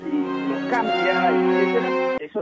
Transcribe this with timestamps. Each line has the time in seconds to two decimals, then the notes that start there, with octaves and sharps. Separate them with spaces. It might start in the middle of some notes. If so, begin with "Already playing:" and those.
Already playing: D#3 F#3 C#4
0.22 C5
0.53 C#5
0.84 F#3 C4 F5
1.47 C#5
1.77 F#3 C4 C5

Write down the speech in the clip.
y te los cambia, etcétera, eso